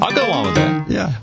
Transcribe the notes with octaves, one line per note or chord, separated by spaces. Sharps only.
G3
A#3
C#4
G#3
D#3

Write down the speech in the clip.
I'll go along with that. Yeah.